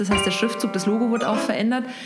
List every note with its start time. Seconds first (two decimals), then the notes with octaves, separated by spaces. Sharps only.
0.11 G3 G4 C6 D7 F7
1.16 D5 D#6
1.32 C4 C#4 E4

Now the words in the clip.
Das heißt, der Schriftzug, das Logo wurde auch verändert.